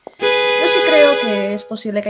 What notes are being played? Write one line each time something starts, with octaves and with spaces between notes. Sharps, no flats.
G#4 B4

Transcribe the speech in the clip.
yo sí creo que es posible que